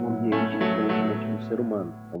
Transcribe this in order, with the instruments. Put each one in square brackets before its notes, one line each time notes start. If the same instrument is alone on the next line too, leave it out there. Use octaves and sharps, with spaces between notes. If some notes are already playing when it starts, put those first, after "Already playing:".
Already playing: [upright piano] A2 F#3 B3
E4
[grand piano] A3 C#4 [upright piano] E4
[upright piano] E4
[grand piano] F#3 A3
[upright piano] E4
[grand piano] F#3 A3
[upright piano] A2